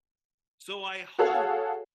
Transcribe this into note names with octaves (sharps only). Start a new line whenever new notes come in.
F#4 G#4 A4 C#5 F5 F#5